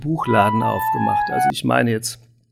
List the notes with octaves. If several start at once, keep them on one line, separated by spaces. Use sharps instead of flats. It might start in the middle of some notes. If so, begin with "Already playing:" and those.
B5
A5
G#5
F#5